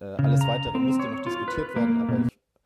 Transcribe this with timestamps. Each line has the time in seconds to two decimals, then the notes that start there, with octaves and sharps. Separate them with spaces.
0.19 C#3
0.41 A#5
0.75 C4
0.99 C#5
1.26 F4
1.48 B4
1.76 A#3
2.09 B2